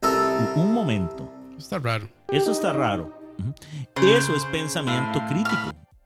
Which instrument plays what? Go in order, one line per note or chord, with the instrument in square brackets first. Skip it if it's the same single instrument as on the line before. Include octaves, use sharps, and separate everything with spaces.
[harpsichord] C2 A4 A#4 A5
[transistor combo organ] G4
D#4
[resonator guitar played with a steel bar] C#3 [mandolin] C5
[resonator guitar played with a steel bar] A2 F5
[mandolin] B5 F6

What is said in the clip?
"U- un momento, Está raro. eso está raro. Eso es pensamiento crítico.